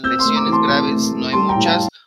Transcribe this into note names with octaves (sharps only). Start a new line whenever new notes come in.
C4 E6 G6
C6 E6
A3
A#5 D6
E3
A5 C6
C3 A5 C6
A3
A3
G3 A5 C6
G5 A#5
A2
F5 A5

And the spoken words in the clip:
Lesiones graves no hay muchas.